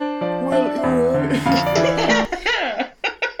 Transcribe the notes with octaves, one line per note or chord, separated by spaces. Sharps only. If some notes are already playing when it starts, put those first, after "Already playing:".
Already playing: D4 C5 D5
F3 D5
D4 E5
D5
E5
E2
D3
F2 F5
D5
E3 E5
A3 D5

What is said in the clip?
Well, you're...